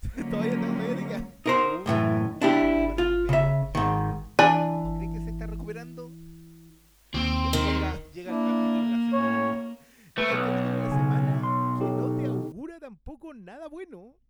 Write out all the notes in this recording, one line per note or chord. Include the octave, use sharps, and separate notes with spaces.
D3 F3 F#3 G#3 A#3 C#4
D#4 A#4 C5
F#2 A2 D3 E3
D4 E4 G4
F4
C#3 E5
G#2 D#3
E3 D4 G#5
D#2 C4
D#3
A#3 D4 E4
A2 C#4 C#5
A3 B4
B1
C#3 G#5
C6
D#4 G4 A4